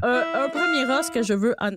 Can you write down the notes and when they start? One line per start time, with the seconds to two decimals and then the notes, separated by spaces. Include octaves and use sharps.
0.11 E4 E5
0.55 F5
0.92 E4